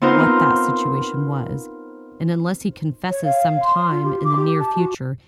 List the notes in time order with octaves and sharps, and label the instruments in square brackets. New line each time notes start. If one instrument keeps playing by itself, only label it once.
[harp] B3 C4 D#4 F4 A#4 C5
[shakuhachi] C#5
F5
C6
F4
G4
D6
G4
A5
F#4